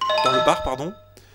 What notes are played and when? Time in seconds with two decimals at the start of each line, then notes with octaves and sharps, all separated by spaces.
0.01 C6
0.10 D#5
0.18 A5
0.26 E6
0.34 D#5